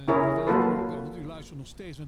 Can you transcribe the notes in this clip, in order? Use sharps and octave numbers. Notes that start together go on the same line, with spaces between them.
C#3 E4 G#4 A#4 C#5
F#3 A#3 F4 A4 B4